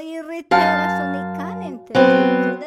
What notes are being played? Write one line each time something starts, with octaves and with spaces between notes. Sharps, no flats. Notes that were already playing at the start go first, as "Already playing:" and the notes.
F#2 F5 A5
F#3 B3 C4